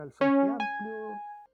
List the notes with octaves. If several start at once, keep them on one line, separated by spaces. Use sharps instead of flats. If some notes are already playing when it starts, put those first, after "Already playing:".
C#4
G#5